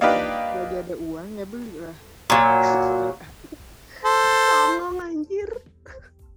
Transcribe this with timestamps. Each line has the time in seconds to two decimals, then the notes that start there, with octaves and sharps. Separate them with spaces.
0.01 A#3 D4 D#4 F4 G4 B4
2.30 A#2 F#3
4.05 A4 C5